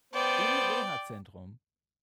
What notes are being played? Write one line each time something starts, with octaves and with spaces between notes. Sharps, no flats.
B3 C5 D5 G5